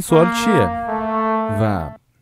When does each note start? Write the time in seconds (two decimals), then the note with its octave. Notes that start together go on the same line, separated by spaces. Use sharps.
0.11 A#3
0.88 A3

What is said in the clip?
سوال چیه؟ و